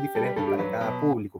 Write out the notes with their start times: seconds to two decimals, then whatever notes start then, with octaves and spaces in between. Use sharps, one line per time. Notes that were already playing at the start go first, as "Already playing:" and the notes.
Already playing: G4
0.15 G3 A4
0.25 B4
0.36 G2 A4
0.47 G4
0.59 F#3 B4
0.81 B2